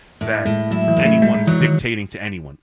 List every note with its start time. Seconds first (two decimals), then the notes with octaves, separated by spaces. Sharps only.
0.21 A2
0.45 A2 G#3
0.71 F#3 E4
0.88 E3
0.97 A2
1.05 A3
1.22 G#3 D#4
1.34 G#3
1.47 E3 F#3
1.61 D#3